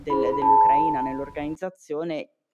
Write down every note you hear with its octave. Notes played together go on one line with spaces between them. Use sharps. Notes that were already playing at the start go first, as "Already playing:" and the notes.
E4 G#4 C5 B5
B5
A5